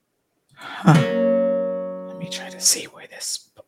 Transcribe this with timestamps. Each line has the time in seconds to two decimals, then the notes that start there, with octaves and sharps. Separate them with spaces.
0.94 F#3 A#3 C#4